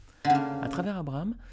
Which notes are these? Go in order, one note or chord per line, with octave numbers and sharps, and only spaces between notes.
D3
C#3
A#3